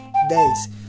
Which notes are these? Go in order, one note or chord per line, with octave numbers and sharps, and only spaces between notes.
G5
A5